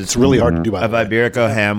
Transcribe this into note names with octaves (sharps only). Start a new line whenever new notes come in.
B2
F#2
C#3
G#2
E2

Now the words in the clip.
It's really hard to do by of the way. Iberico ham.